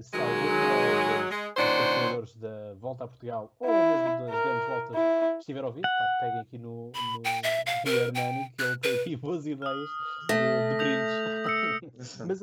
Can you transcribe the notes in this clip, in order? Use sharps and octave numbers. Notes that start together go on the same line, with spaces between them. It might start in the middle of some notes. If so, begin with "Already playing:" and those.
D#3 F#3 G#3
G#3
A#2 D#3 C#4 D4 C5 F#5
E4
A#4
E4
F#5
B5
G5
E5
F5
A#4
G5
F#6
B4
D#6 F6
A3 A#6 B6
D#6 G6 F7
D#6 E6 C#7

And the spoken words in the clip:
se alguma das, dos patrocinadores da Volta a Portugal ou mesmo das grandes voltas estiver a ouvir, pá, peguem aqui no, no, no Hernani que ele tem aqui boas ideias de, de brindes. mas